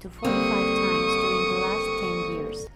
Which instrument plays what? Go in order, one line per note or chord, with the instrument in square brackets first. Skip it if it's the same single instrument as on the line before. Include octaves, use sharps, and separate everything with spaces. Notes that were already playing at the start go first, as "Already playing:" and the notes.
[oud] D3 [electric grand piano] G3 A#3 C4 [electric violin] C#6 D#6